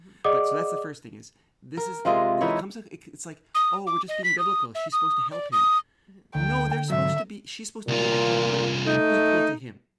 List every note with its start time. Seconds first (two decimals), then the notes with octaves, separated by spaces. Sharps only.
0.24 G#4 D5 D#5 F#5 D6 D#6
1.77 A#4
2.05 C3 G#3 F4 D#5
2.41 E3 D#4 E4 C#5
3.55 D#6
3.87 D6
4.09 D#5
4.24 B6
4.39 D#6
4.75 E5
4.93 D#6
5.31 D5
5.52 D#6
6.35 D2 D3 G5
6.90 G#2 C3 F#3 E5
7.88 C2 A#2 F4
8.86 A3 D#4